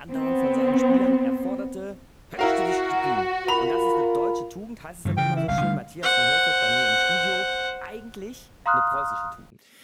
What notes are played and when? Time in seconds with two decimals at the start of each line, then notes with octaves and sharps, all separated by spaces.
0.11 B3 C4
2.39 E4 F#4 A#4 F5
3.48 F4 A#4 B5 F7
5.05 G2 D3 E3
5.17 C#3 E3 G5
5.36 E4
5.48 F#1 C2 F#2 F5
5.61 D3 G3 A3
6.03 C5 F#5
8.66 F5 A#5 C6 D#6 F6 F#6